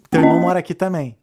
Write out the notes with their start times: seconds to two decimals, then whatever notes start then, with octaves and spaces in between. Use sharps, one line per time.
0.13 A#3
0.18 C#4
0.23 D#5